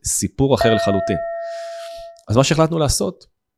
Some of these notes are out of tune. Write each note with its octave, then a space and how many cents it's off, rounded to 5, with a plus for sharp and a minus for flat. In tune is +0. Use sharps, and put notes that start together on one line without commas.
E5 +35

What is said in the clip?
סיפור אחר לחלוטין. אז מה שהחלטנו לעשות,